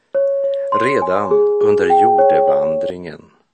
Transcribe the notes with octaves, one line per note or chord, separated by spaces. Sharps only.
C#5
C#5
C6
G#5
G#4
G#4
G5
C#5
C#5